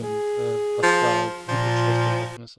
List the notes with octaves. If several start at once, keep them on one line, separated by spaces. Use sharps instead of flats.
G#4
F3
A#2 F3